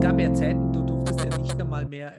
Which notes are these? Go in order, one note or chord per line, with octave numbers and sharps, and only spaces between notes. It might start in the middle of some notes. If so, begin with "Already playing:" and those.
Already playing: C2 C3 F3 A3